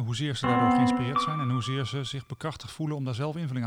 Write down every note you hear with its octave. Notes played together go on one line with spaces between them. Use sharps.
B3 C4
D6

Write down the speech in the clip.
Hoezeer ze daardoor geïnspireerd zijn en hoezeer ze zich bekrachtigd voelen om daar zelf invulling